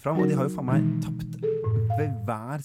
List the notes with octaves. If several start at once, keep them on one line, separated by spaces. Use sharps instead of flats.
F#3 D#4 F#4 A#4 A#6
B2 D#3 E3 G#3 D#4
G#4 A4
F#2 A2
F5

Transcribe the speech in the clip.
fram. Og de har jo faen meg tapt ved hver